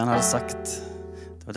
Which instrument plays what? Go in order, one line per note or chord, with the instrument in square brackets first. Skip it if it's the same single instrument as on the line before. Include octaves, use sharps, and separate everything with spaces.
[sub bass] E2 [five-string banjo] F#3 A3 G4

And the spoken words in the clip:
han hadde sagt. Det var